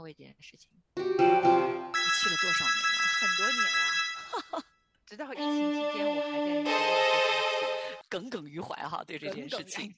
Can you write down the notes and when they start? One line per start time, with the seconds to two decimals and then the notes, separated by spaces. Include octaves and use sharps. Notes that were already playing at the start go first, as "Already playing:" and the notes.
0.97 F#4 G4
1.19 F3 F#3 D5 G5
1.43 C3 F3 G5 D6
1.94 E6 G#6 B6
5.34 D4
6.66 G#4 A4 C5 D#5